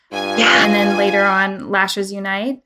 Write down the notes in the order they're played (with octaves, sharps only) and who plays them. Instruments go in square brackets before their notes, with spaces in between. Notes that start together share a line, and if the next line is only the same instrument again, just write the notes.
[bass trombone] G2 [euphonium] F4 [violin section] G#5